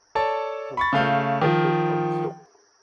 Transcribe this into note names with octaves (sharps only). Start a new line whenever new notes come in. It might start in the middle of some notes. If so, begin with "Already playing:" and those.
A4 C#5 D5 A5
B5 C#6 A6
C#3 A3 F5 G6
D#3 F3